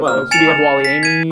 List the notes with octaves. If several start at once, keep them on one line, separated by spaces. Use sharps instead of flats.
F6
G#5 A6 C#7 E7 F7
B6
G#6 D#7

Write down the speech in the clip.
Well, the, so do you have I'm- Wally Aime?